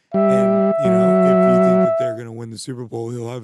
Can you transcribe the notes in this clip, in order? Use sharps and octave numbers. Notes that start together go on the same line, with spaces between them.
G3 E5
F#3